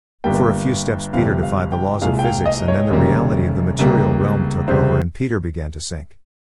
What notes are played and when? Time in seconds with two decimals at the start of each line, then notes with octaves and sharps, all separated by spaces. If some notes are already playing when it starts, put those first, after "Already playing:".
0.24 G1 G2 G3 A#3 G5
1.13 G1 F2 C3 G3 F5
1.43 F5
1.72 G5
2.02 C2 A#2 G#3 F5
2.19 G5
2.24 F5
2.46 D#5
2.68 C#5
2.90 F1 D#2 C#3 G3 A#3
3.79 C#2 C3 G3 A#3
4.68 C#2 C3 G3 C5